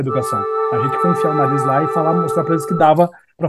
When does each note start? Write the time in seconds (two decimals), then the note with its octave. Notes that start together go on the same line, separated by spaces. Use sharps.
0.08 G4 A4 D6 E6